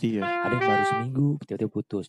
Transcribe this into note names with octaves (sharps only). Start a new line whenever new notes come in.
F4
G4